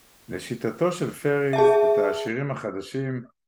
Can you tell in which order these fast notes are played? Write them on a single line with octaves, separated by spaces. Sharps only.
E5 A5 G#4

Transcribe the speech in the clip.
לשיטתו של פריז, את העשירים החדשים